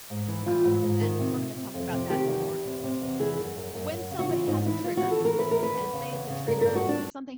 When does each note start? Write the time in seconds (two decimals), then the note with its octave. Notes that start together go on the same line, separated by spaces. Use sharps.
0.10 G#2
0.28 E3
0.46 E3 F4
0.65 G#2
0.82 G#2
1.01 D#3
1.19 C3
1.37 C3
1.56 C3
1.74 F2
1.92 C3
2.10 D#3 G4
2.28 E2
2.47 E2
2.65 C3
2.83 C3
3.01 E2
3.19 E3 G#4
3.38 F#2
3.56 F#2
3.74 F#2
3.93 F#2
4.11 C#3
4.19 F#4
4.29 E3 F4
4.47 G#2 D#4
4.66 E3 E4
4.84 E3 F4
4.97 F#4
5.02 E3
5.11 A4
5.20 E3 A#4
5.38 E3 B4
5.51 A#4
5.57 E2
5.63 B4
5.75 E2
5.93 C#3
6.11 E2
6.29 C#3
6.48 G2 A#4
6.61 A#4
6.66 G2
6.75 F#4
6.85 G2 D4